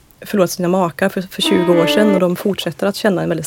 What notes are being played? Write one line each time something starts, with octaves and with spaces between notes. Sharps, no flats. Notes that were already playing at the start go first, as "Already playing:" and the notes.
D#4 E4
D4 A4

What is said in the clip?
förlorat sina makar för, för 20 år sedan och de fortsätter att känna en väldigt